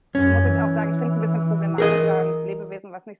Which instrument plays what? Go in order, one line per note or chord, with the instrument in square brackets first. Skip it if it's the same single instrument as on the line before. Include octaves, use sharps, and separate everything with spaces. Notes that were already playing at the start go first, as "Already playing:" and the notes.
[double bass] F#2 [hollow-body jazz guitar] C#4
[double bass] E3
[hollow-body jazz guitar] G#4 A#4 D#5